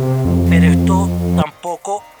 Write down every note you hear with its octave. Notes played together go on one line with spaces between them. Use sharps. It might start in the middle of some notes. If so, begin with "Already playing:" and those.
Already playing: C3
F2